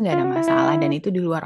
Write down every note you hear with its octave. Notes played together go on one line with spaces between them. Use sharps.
F4
F#4
E4
E4